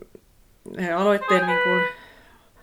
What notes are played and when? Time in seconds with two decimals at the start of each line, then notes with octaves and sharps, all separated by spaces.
1.22 C5
1.28 G#4
1.35 G5
1.42 G#5
1.48 B4